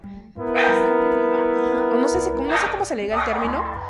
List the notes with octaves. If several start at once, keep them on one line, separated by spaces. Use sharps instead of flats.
B3 E4 A#4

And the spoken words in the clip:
¿Sangre viva? Ajá. O no sé, si, no sé cómo se le diga el término.